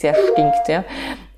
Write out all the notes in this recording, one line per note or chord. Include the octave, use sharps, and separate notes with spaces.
D#5
G4
F#4
A#4
F5